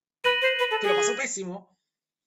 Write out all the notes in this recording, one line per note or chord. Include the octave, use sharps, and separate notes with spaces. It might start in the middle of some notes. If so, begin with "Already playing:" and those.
B4 F#6 A#6 D#7 F#7
C5
B4
A4
G#4